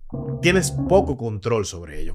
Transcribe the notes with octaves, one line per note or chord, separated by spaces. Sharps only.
C#2 C3 A#3
C#2 C3
C#4
D#2 D3 C4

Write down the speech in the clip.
tienes poco control sobre ellos.